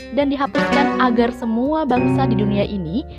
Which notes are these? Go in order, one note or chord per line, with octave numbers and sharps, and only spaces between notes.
F#3 D4 C#5
B3 F#4
C3 F#3 D#7